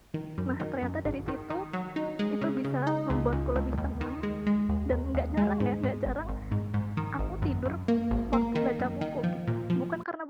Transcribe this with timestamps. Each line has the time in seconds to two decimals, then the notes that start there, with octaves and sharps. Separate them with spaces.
0.14 D#3
0.38 F#2
0.60 D#3
0.82 F#2
1.05 G#1
1.28 D#3
1.50 D#3
1.73 F#3
1.96 D#4
2.19 G#3
2.41 C#3
2.64 C#3
2.87 D#4
3.10 C#2
3.33 C#2
3.56 C#2
3.78 D#2
4.01 D#3
4.23 G#3
4.47 G#3
4.69 D#2
4.92 D#2
5.14 D#2
5.37 G#3
5.60 G#2
5.83 G#2
6.06 G#1
6.28 G#1
6.51 G#2
6.74 G#2
6.97 D#3
7.19 G#1
7.42 F#2
7.65 F#2
7.88 A#3
8.11 G#1
8.33 A#3
8.55 D#3
8.79 F#2
9.01 D#3
9.23 F3
9.47 A#2
9.70 F3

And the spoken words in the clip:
Nah, ternyata dari situ, itu bisa membuatku lebih tenang, dan nggak jarang ya, nggak jarang aku tidur waktu baca buku gitu. Bukan karena